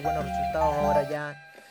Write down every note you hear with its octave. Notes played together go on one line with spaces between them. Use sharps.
D2 F5 G5
F#3
D2
C#2
G5 A5
E3
F#5 G#5
G3 F5 G5
D5 E5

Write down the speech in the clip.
buenos resultados ahora ya